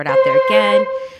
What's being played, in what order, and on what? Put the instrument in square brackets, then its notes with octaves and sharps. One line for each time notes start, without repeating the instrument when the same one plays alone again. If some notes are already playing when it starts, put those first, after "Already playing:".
[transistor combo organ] C5